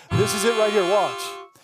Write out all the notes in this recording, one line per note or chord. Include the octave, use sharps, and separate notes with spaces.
F2 G#2 B2 F4 G4 C#6 E6